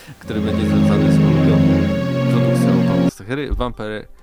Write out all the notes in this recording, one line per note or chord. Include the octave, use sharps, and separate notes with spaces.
F2 D#3 G#3 C4 C#5
C3 F3 A#3 C#4 C#5